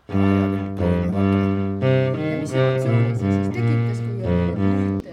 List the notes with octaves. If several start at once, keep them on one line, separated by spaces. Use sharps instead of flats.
G2
F2
G2
C3
D#3
C3
A#2
G2
A#2
F2
G2